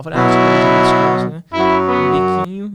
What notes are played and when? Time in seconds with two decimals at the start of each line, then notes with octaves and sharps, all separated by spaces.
0.15 B2 F#3 E4
1.53 F#2 F#3 E4
1.88 B3